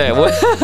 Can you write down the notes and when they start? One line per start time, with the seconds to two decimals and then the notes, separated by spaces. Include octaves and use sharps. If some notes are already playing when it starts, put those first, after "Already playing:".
Already playing: F2
0.12 D#5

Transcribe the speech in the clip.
对我，